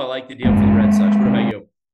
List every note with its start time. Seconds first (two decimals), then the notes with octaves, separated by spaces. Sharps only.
0.44 G#1 F#2 C#3 G#3 A#3
1.25 C3